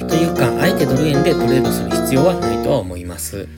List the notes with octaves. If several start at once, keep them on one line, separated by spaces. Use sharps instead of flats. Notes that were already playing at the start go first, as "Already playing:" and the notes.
Already playing: B1
F3 D5
A#2 D#5
B1 C#5
C5
B1
B4
F3 G#4
F4
A#2
F4
A#1 D4
A#1 E4
F3 A#4
A#2 A4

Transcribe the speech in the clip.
というか、あえてドル円でトレードする必要はないとは思います。